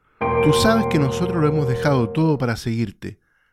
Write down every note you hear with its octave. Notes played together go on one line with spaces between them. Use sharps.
E1 A#3 A#4 G5 C6 D7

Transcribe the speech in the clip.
Tú sabes que nosotros lo hemos dejado todo para seguirte.